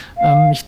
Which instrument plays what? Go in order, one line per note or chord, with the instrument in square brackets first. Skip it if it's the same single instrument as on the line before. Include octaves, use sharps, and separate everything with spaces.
[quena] F5